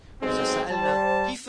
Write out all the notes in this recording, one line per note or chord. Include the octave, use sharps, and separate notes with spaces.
B1 G#2 G#3 C4
G3 C5 A5